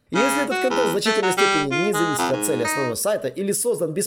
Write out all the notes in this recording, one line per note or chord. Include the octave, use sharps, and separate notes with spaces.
C#3
F#4
E2
A3
F#3
G3
F4
G#3
F2
G#2
D#4